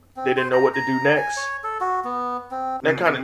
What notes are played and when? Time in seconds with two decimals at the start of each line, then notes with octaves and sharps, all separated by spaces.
0.17 C4
0.37 C5
0.53 A#5
0.74 A#5
1.16 G#5
1.37 C#5
1.64 A4
1.81 F#4
2.04 B3
2.51 C4